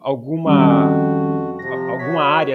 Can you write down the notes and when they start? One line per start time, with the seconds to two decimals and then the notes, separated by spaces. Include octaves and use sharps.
0.46 F2 D#3 G3 C#4 F#4
1.59 C3 F3 A#6
1.99 F#4 C#5 B6